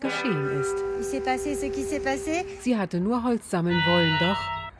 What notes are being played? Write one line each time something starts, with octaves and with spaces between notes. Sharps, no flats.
G3 B3
F#2 D#3 B4 A#5
E5